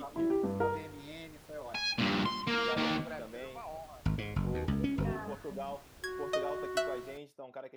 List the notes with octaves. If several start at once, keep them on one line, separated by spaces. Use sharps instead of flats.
E4
G4
G2
A#4
G#5
G2 A#2
C6
A#3
D#3 A#3
G#1
G#2
F#1
D#2
C#2
C#4
G1
F#4 G#6
D#5
E5 F#6